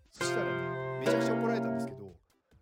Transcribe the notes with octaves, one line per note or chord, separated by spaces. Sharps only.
C3 F3 C5
A#3 C#4 E4 B4